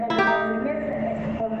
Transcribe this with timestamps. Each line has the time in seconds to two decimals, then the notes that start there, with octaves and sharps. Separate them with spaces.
0.10 E4
0.18 G4
0.27 D#4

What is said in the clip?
donde por, por